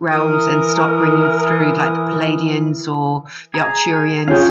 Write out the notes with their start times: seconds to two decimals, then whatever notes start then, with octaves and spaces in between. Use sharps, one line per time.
0.10 E3 A#4 D#6
3.54 G#4 A#5
4.28 C#4 F4 G#4 F5 G5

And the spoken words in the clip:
realms and start bringing through like the Pleiadians or the Arcturians,